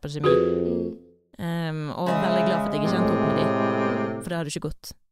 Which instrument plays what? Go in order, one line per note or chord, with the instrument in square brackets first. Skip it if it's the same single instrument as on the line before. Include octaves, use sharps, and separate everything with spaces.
[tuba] F2 [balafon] F#4 G#4 B4
[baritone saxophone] C#3 [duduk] G#3 [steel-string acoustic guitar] G#4 D#5 E5
[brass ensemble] A2 [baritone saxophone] C3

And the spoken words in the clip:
på kjemi. Mm. Um, og veldig glad for at jeg ikke endte opp med de, Mm. for det hadde ikke gått.